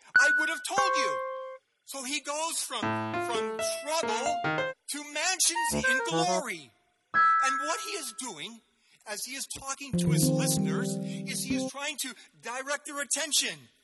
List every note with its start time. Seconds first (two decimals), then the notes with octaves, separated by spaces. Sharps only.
0.16 F#6
0.78 C5 C#6
2.83 A2
3.14 F4
3.34 A3
3.59 E5
4.03 A#3
4.26 F5
4.44 D#3
4.58 C5
5.56 A#5
5.71 D2
5.84 C5
5.99 A#4
6.11 E3
6.27 F#3
7.14 E6 G6 G#6 B6
9.93 F3
10.07 D#3
10.23 C4
10.57 G3
11.50 C4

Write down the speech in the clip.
I would have told you. So he goes from, from trouble to mansions in glory. And what he is doing as he is talking to his listeners is he is trying to direct their attention